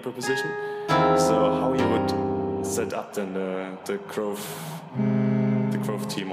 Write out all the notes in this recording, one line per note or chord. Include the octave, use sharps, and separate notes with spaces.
G#4 A#5
E2 D#3 C4 E4 F4
G2 A#4
C3 G#3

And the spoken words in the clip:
proposition. So how you would set up then the, the growth the growth team